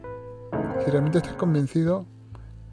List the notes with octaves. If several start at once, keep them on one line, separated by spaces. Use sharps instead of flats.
B4
F#1 C#2 E3 A3 D#4
C4 A#4 C5